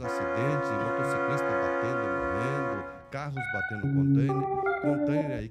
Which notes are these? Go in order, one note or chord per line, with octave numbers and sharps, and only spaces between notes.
B3 C#4 F4
F#5
C#3
G4
F5
D4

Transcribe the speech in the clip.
acidentes, motociclista batendo e morrendo, carros batendo no container, container aí